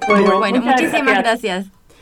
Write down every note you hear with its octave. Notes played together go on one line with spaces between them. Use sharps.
G5
C#6
B5
C#6